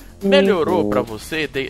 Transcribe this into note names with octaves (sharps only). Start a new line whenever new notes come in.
G3
G#2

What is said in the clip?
Melhorou para você